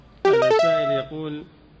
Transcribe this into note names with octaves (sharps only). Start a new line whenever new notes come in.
G4
A#4
D#5
A4
E5